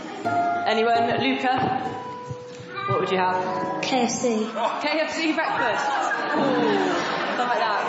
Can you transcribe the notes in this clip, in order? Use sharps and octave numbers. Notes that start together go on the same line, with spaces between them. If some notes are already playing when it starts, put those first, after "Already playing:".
F5
G#4
B4
G#2 D#3 F#3
A#5 F6 F#6 G#6
D3 G#3 A#3 C#4
A#5 C6 D#6 E6 A6